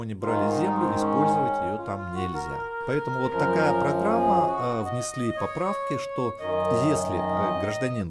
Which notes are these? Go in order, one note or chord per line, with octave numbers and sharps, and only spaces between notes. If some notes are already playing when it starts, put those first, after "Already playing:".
G#2 D#3 F4
D#4
C4
C#4
F4
F4
F#4
A#4
F#2 F3
G#4
F#4
D#5
D#5
D#5
C#5
F#2 D#3 D#5
D#5